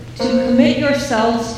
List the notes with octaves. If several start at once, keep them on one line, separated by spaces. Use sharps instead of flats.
A#3 C5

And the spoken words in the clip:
to commit yourselves